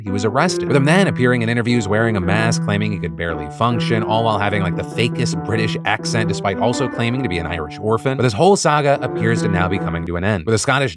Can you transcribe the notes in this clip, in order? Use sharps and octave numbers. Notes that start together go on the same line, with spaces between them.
B3
G3
F3
E3
D3
F3
E3
D3
E3
D3
E3
F3
D3
D3
E3
D3
E3
E3
D3
E3
E3
F3
E3
G3
B3
D4
D4
C4
D3
D3
F3
E3
E3
D3
D3
E3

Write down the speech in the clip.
he was arrested. With him then appearing in interviews wearing a mask, claiming he could barely function, all while having like the fakest British accent, despite also claiming to be an Irish orphan. But this whole saga appears to now be coming to an end, with a Scottish